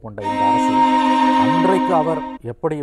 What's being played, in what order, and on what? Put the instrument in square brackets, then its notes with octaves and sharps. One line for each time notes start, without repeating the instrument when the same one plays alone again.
[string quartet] C4 D#4 A#5